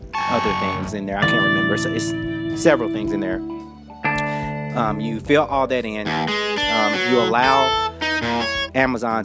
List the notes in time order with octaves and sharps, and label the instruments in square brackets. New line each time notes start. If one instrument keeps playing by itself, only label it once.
[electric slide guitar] F#2 G#5 A5 [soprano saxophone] C#6
[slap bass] D1 A1 C3 [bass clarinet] E4 [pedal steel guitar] D5
[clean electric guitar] D2 D4
[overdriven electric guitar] D#2
G#3
D4
F#3
A4
D#4
A#2
C#5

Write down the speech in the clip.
other things in there. I can't remember. So it's several things in there. Um, you fill all that in um, you allow Amazon